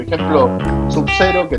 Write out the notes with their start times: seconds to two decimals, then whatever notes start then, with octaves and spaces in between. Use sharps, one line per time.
0.19 F#2
0.60 C#2
1.08 G4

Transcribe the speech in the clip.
ejemplo, Sub-Zero, que